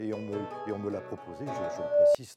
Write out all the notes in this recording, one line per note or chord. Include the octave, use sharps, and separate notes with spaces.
B4
B2 A3 A4
G#4
B3
B2 F#3 A3
C#4
B2 F#3 A3 C#4
D4
C#4
D4